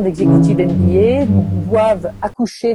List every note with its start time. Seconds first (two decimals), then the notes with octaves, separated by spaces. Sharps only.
0.20 C#3 E3
0.71 F#2
1.23 G2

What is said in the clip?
d'exécutif MBA doivent accoucher